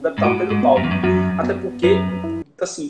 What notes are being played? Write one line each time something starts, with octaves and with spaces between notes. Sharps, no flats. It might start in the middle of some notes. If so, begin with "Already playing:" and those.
Already playing: C#4
G#2
A2 F#4
G#2
B3
F#2
E2
F#2
F#2 F#4
B3
F#2 B4
E4